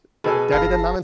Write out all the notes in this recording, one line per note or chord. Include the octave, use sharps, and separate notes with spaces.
B2 G#4 A4 G#5
G1 F5 A5 B5 A#6